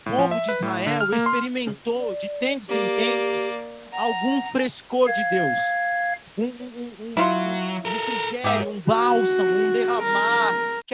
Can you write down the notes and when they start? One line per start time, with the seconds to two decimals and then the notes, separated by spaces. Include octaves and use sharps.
0.06 A2
0.18 F3
0.31 E5
0.49 B4
0.62 A2
0.87 D3
1.01 F6
1.12 A#3
1.26 C6
2.00 D5
2.69 A#3 G4 D5
3.93 F#5 A#5
5.07 F5 G#6
7.17 F#3 E4 F4
7.85 A4 A#4
8.44 G#2 G4 E5
8.90 F#4
10.03 A#4